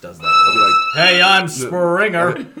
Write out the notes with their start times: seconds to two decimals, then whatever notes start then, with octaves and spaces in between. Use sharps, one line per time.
0.24 E6
0.95 F6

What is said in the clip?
does that voice. I'll be like, Hey, I'm Springer.